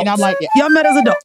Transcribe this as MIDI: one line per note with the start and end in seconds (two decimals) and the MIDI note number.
0.17 0.38 73
0.48 0.59 81
0.65 0.81 91
0.82 1.02 79
1.04 1.16 74